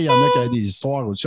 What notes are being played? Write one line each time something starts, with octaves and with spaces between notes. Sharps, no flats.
B4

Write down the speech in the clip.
Il y en a qui avaient des histoires aussi.